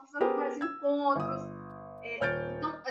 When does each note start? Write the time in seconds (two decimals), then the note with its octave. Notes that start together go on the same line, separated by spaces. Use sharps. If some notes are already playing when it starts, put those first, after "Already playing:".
0.20 B3 G4 G#4 A#4 C5
0.61 E6 G#6
1.16 G1 D#6
2.20 D#1 C#5 F6 G6 A6 D7